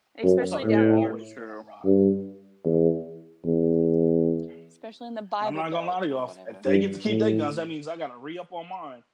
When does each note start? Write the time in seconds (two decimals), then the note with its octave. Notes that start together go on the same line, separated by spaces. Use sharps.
0.23 F#2
0.64 A2
1.85 G2
2.65 E2
3.45 E2
6.67 G2
7.07 A2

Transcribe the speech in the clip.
especially that's how they're down here, always gonna True. rock. especially in the Bible. I'm not gonna lie to Belt y'all. whatever. If they get to keep their guns, that means I gotta re up on mine,